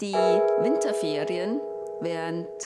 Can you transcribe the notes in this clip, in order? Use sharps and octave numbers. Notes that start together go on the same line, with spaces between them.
G#4 A#4 B4 E5 G#5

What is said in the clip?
Die Winterferien Während